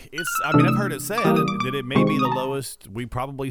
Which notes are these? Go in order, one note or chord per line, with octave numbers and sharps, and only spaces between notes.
F#6
F6
E6
F6
C3 E3 A3 D4 E6
D#6
E6
D6
E3 G3 A#3 D#6
D#6
D6
D6
C3 D#3 G#3 C4 C#6
C#6
D#6
A#5
A5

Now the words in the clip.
It's. I mean, I've heard it said, and that it may be the lowest we probably